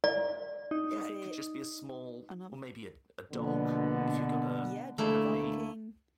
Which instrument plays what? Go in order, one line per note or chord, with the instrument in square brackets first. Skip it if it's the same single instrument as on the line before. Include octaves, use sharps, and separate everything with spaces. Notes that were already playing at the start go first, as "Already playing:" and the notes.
[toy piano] D5
[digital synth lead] D#4
[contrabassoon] A#1 [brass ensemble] B2 D3 B3
[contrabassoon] D2 [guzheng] A3 A#3 E4